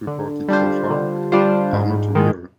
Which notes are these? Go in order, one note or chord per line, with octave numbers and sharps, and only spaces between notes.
D3
G3 D4 F4 C5
D3
G3 D4 F4 C5
G#2
D#3 G#3